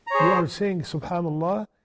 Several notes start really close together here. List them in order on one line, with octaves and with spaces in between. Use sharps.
A#5 C#5 G#4 C5